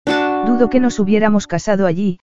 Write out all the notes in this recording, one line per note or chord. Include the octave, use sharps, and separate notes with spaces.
D4 F#4 A5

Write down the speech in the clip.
Dudo que nos hubiéramos casado allí,